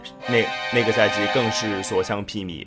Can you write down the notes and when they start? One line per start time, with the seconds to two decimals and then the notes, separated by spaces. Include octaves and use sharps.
0.22 C5 D#5 F#5 G5 A5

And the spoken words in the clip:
那那个赛季更是所向披靡。